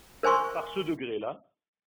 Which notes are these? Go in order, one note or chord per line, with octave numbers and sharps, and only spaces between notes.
A#4 C5 G#5 C6 C#6